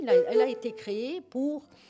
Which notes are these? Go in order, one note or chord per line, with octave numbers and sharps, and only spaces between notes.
B4
A4